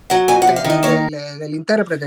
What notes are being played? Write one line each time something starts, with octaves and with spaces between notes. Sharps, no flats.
F#3 F#5
F2 G#5
F#5
C3
F5
D#3
D#5
A#3 C#5